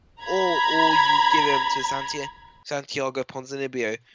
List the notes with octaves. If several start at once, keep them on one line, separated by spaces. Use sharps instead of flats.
A#5 B5 G#6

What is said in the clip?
or or you give him to Santiago Santiago Ponzinibbio,